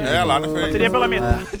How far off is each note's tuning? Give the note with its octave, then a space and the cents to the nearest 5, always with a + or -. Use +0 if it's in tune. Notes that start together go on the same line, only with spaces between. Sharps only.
D#3 -5
F#3 +15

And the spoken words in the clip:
É, lá na Bateria pela metade.